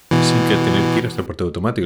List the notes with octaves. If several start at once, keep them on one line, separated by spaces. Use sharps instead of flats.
B2 E3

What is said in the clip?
sin que tener que ir hasta el portero automático.